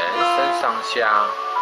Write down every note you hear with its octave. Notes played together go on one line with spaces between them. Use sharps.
F4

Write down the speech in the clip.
身上下，